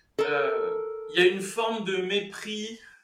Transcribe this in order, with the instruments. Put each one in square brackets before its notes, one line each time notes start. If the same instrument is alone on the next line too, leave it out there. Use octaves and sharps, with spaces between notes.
[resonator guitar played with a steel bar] A4 A#4